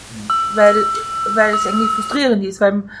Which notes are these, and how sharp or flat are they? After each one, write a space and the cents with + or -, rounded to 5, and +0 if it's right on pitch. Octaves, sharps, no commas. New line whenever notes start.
E6 +20
E6 -30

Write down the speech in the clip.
Mhm. Weil, weil es eigentlich frustrierend ist, weil,